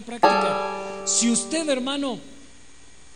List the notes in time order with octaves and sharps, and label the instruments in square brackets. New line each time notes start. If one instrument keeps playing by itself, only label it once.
[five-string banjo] G3 G#4 A4